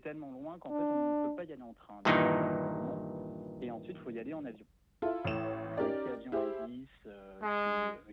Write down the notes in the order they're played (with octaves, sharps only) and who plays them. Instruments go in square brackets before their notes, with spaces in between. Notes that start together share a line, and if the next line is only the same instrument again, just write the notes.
[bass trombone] D4
[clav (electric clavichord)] G2 A#2 D#3 E3 D#4
[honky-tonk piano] E4 F4 A4
A1 A2 E7
C#4 D#4 G4 A#4 D5
E4 G4 G#4 C5
[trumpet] G#3